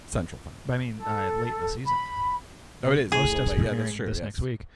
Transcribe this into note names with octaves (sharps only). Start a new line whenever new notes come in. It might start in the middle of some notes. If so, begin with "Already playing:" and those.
A4
B5
G#4